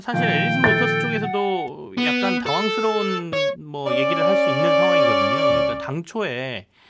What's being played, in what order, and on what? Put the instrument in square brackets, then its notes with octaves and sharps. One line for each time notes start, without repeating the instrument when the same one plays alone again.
[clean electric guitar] A#2 D#3 F3 [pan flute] F5 [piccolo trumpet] G5
[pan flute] A4 [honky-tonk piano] A6
[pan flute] F#5
[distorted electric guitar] B3
A4
C#5
[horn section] C#4 D5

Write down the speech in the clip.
사실 에디슨 모터스 쪽에서도 약간 당황스러운 뭐 얘기를 할수 있는 상황이거든요. 그러니까 당초에